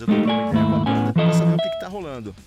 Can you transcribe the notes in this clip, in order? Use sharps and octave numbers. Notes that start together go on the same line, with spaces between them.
G#3 A3 D4 D#4 G4
A3 D5 G#5
D#2 G#2 A3 E4
A2 B3 C#4 G#5
E3 F3 A4 D#5
E5